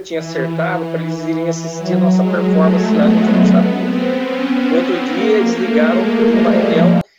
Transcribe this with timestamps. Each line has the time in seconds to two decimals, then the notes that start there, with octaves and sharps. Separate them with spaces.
0.13 E3
1.77 F#3
2.18 G#3
2.58 A3
3.00 B3
3.41 B3
3.82 C4
4.23 C#4
4.64 C4
5.05 A#3
5.46 A3
5.88 G#3
6.28 G3
6.69 F3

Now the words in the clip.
tinha acertado para eles irem assistir a nossa performance lá, a gente não sabia. No outro dia eles ligaram pedindo uma reunião